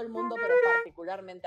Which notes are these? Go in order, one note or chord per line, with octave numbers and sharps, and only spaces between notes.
F4
A#4
B4
A#4